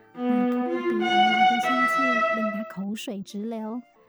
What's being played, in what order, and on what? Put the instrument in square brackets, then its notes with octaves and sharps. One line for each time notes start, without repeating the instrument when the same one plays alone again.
[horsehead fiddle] B3
F4
F#5
E5